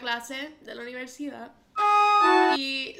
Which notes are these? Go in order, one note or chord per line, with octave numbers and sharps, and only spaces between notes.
G#4 D#6
E4 F#4 A5